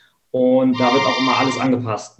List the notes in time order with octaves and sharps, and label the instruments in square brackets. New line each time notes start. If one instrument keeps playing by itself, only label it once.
[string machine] A#5 C6 D6